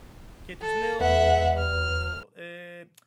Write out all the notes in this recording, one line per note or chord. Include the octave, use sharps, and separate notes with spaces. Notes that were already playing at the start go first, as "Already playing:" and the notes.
A4
E2 B4 E5 F#5
F6